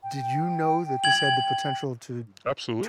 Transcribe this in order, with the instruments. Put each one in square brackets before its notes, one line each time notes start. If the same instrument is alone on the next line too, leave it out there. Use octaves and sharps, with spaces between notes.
[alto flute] G5
[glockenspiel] G#6 F#7